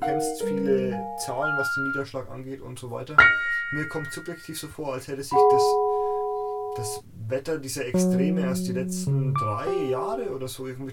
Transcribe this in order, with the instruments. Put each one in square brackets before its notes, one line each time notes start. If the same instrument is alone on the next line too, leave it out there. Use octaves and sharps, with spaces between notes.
[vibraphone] D#4 A#4 [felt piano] F5 F#5
[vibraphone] G3 B4 [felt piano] A#4
[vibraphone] F5 G#5
[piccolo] F6
[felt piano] F6 A#6 C#7
[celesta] G#4 F#5 B5
[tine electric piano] F#3
C#3
D6
G4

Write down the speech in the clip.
kennst viele Zahlen, was den Niederschlag angeht und so weiter. Mir kommt subjektiv so vor, als hätte sich das das Wetter, diese Extreme erst die letzten drei Jahre oder so irgendwie